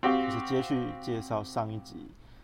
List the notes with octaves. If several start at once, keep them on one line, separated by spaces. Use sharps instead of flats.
C4 F#4 G4 F5